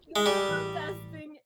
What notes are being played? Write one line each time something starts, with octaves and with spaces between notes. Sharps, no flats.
G#3
A1 G3
A2 E3